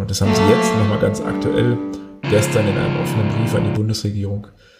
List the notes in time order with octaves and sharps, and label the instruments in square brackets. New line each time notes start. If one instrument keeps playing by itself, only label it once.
[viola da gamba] F#3 A3 A#3
G2
[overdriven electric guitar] C#3 F3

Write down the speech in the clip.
Und das haben sie jetzt nochmal ganz aktuell gestern in einem offenen Brief an die Bundesregierung